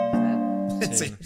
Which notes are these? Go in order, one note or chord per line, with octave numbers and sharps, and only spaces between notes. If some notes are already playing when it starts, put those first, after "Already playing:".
Already playing: G3 A#3 D5 F5 C6
G3 A#3 D4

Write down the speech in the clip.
O sea, Sí.